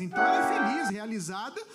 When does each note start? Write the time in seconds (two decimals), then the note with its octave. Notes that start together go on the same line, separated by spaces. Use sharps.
0.14 A#3 C#4 E4 G4 F#5
0.56 G5